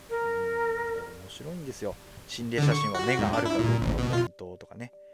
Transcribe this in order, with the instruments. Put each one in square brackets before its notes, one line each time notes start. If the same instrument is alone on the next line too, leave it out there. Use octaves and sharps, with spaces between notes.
[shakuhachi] A#4
[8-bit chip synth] D3
C#6
F#4
G#2
D4
E4
A#2
A1
B2
F4